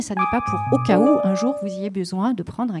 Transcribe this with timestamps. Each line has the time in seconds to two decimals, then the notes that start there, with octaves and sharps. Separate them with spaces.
0.17 G#5 D6 D#6
0.47 G#2
0.67 B2
0.90 D4 A4 D5
1.06 D5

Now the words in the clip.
ça n'est pas pour au cas où un jour vous ayez besoin de prendre un